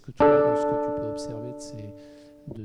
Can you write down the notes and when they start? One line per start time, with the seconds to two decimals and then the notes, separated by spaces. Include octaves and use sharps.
0.20 D4 A4